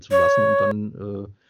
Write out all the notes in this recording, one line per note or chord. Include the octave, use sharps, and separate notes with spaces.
C#5